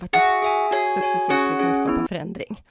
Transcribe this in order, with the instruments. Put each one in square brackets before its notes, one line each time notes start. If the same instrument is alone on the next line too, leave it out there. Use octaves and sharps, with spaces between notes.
[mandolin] F#4 [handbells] G#4 E5 G#5
[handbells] G#4 E5 G#5
[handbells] F#4 C#5 G#5 [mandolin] G#4
[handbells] F#4 C#5 G#5
[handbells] C#4 G#4 C#5 [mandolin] F#4
[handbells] C#4 G#4 C#5
B3 E4